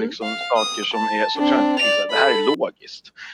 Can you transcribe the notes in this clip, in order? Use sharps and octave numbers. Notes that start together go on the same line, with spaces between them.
F5
D#6
A5
C4 D4
D5 F7
A4 B5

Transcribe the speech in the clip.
liksom saker som är, som, som jag tycker, det här är logiskt.